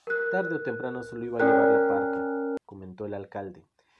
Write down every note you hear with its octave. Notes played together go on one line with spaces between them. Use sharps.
A#4 F#6
C#4 A#4 D5 G5 F#6